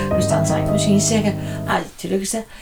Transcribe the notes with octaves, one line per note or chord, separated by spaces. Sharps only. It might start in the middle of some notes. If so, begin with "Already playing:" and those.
Already playing: G2 D3 C5
G#1 D#5
D#3 E5
D#3 D#5
D#3 D#5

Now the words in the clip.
Dus dan zou ik misschien zeggen, ah, teleurgesteld.